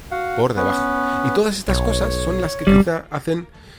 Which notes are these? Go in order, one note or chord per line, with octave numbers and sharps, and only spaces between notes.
F#4 F5 F#5
B3 C#4 B4
B1 C#5
G1 G3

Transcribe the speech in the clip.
Por debajo. Y todas estas cosas son las que quizá hacen